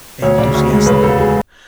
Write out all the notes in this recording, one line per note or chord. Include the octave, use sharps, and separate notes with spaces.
D2 C#5
C#3 D5
D2
G#3
C#3 B4
E1 A4
G#4